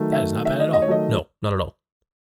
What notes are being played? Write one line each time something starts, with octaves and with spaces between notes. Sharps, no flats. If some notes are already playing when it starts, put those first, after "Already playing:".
Already playing: D#3 F#3 A3
E5
E5
D#5
D#5
C#5
D#3 F#3 A3 D#5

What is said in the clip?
that is not bad at all. No, not at all.